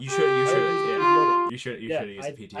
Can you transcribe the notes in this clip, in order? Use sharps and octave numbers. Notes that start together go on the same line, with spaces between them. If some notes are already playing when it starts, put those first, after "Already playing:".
G4
F4